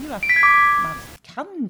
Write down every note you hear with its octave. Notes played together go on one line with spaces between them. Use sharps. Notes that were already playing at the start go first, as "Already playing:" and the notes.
D7
B6
G#6
D6